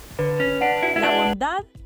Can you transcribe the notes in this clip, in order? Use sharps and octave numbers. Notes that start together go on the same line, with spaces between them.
D3 B4
C#4 B4
D4 F#5
E4 F#4
E4
D4 B4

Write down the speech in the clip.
La bondad